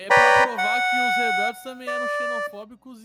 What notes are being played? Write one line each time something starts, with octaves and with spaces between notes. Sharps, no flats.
B4 C#5 D5 G5 A#5 B5
F#5
D5